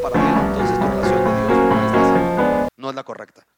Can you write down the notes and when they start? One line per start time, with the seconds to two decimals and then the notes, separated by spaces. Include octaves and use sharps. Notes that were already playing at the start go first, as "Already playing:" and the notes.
Already playing: B4
0.14 D3 F3 A3 C#4
0.36 C2
0.59 A#2 F#3
0.81 C2 C#5
0.90 C5
0.98 B4
1.03 A#2 F#3 C5
1.26 A2
1.48 F#3 A#3 C#4
1.71 A2
1.93 F#3 A#3 C#4 D#5
2.15 F3
2.37 G#3 B3 D4